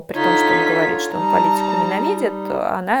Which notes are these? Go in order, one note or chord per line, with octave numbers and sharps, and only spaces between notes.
D3 D#4 F4 C#5 B6
G3 D#4 A5 A#5